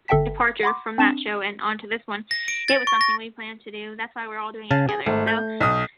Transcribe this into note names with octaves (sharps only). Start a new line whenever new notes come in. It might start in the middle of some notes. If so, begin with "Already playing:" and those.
G1 A4 E5 G5 A5 B6
F#5 B5 C6 D6
C4 D4 E7
A#6
D7
A6
C#6
A#6
C#3 F5 A5
G#4
G#1 A3
G6
B1 D#6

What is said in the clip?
departure from that show and onto this one, it was something we planned to do. That's why we're all doing it together. So,